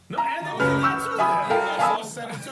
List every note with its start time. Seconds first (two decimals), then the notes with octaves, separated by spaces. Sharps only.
0.18 A#5
0.60 C#2 F#2 B4 F6
0.83 C#6 E6 G6
1.19 E5 G#5 B5 D#6
1.50 A4 A#4 F5 G5
1.79 F5 G#5 A5 B5 D#6 E6